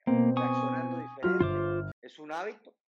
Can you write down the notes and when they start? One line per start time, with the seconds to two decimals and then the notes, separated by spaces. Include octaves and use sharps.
0.07 B2 A#3 C4
0.37 G#5 C#6 D#6
1.23 F#3 F4 F6
1.40 G1 F4 C5 D6